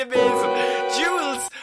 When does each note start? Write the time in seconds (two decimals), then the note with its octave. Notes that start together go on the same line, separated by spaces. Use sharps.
0.15 B3 F#4 A#4 B4 C#5 G5